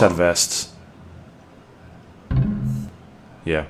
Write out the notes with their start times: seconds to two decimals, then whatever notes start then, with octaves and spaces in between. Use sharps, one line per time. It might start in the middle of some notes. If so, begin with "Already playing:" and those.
2.31 C3
2.36 E3
2.42 G#3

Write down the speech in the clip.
had vests. Yeah.